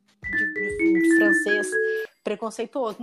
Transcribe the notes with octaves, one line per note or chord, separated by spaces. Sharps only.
B6
D#4 A6
G#4 B6
E4 C#7
B6
E4
A6
D#4 A6
F#4 G#6
A4 G#6